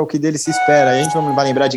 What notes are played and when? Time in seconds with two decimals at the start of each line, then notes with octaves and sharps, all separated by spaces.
0.48 F#5
1.01 G#5